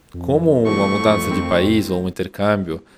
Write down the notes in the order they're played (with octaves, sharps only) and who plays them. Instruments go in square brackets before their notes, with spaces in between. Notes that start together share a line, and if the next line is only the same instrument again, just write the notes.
[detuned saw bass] F2
[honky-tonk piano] B2 E3 F#3 [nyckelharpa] A3 C#6
[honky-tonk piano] D#3 C4